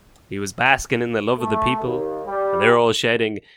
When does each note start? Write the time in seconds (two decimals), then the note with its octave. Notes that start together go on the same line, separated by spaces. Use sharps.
1.39 A3
1.80 D#2
2.25 G3